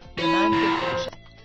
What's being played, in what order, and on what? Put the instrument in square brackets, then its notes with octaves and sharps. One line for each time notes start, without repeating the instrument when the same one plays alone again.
[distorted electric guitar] C#4 [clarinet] E4
[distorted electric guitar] E2 A#2
[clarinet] C5